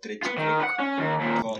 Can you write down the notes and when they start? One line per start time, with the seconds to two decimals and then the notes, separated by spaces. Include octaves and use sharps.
0.23 B3 F4
0.38 D#3
0.61 B4 F#5
0.80 C#4
0.98 D#2
1.21 D#2 A#2